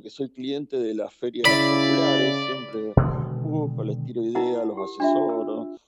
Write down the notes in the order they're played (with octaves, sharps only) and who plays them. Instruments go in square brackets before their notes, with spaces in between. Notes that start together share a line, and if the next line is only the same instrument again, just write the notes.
[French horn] C#3 [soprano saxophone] E4 [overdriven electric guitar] D5 [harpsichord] B5
[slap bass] B2 D3 D#3 G#3
[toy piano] D#4 E4 A#4 F#5
G4
D4 F4 E5
E6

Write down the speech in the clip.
que soy cliente de las ferias populares, siempre busco, les tiro ideas, los asesoro,